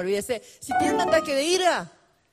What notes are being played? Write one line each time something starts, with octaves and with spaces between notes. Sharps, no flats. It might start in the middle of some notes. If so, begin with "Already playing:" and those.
F#5
D4
A4
F#4
D#5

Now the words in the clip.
olvídese. Si tiene un ataque de ira